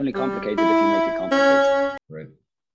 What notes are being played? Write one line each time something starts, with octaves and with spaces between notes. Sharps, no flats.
G3
E4
C#4